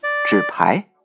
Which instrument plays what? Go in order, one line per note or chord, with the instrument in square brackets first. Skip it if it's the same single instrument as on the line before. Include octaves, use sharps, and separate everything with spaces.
[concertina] D5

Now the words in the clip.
纸牌。